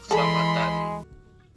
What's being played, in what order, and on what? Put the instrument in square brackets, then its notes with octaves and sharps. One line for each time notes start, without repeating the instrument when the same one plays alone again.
[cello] E3 [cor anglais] G#3 [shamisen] G#4 A4 [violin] B5 C6